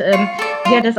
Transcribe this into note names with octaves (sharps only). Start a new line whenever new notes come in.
F4 C#6
A4 D5
F4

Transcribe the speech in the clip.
ähm, wer das